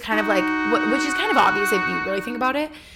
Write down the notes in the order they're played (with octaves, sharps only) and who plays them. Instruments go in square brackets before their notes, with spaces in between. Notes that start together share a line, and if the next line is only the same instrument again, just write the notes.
[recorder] D#4 [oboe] F#4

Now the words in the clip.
kind of like, which is kind of obvious if you really think about it.